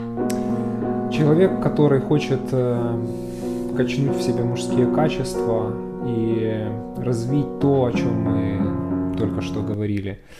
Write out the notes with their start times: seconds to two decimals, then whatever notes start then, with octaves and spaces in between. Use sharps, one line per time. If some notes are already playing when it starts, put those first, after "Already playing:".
Already playing: A#2
0.17 G#3 B3 F#4
0.49 A#2
0.82 G#3 B3 F#4
1.14 A#2
1.47 G#3 B3 F#4
1.79 A#2
2.11 G#3 B3 F#4
2.43 B2
2.76 F#3 B3 F4
3.08 B2
3.41 F#3 B3 F4
3.73 B2
4.06 F#3 B3 F4
4.38 B2
4.69 F#3 B3 F4
5.03 F#3
5.34 B3 F#4 A#4
5.68 F#3
6.00 B3 F#4 A#4
6.31 F#3
6.64 B3 F#4 A#4
6.96 F#3
7.29 B3 F#4 A#4
7.61 F#2
7.93 C#3 F3
8.26 F#2
8.59 C#3 F3
8.91 F#2
9.23 C#3 F3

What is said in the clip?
Человек, который хочет э, качнуть в себе мужские качества и развить то, о чем мы только что говорили,